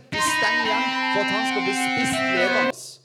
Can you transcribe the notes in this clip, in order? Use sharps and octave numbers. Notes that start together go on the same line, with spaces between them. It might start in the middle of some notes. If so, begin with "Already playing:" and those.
D#4
C6
D#4 B5
A5
C4 B5
A5
G5
F#5
G5
F#5
C4 E5
B3
C5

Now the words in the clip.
De stenger igjen for at han skal bli spist levende